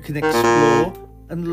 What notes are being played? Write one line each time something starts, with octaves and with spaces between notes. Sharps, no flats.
D#3
A#2
A#2